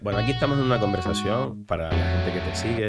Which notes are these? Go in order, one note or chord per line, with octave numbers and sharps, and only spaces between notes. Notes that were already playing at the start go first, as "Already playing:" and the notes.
A#1 F#4
G#2
F2 F#3 A3